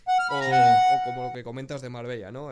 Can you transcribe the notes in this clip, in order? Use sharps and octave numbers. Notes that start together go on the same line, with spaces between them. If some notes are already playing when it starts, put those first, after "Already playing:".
F#5
F6
B5
A#5
F#5